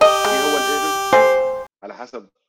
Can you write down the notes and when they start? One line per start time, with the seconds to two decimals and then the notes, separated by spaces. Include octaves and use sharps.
0.01 G4 A4 D#5
0.25 G#3
1.13 A3 C5 G#5